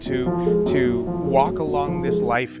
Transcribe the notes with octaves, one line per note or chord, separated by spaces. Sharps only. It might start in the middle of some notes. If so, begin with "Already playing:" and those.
F#2
F3
G#3
F#2
F#2
F3
G#3
F#2
F#2
F3
G#3